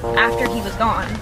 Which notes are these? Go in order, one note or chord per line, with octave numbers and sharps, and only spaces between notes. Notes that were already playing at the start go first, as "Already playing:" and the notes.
A#2